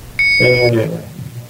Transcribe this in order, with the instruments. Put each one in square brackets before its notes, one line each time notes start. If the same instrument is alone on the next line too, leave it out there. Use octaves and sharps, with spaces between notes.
[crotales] C#7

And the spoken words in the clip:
é,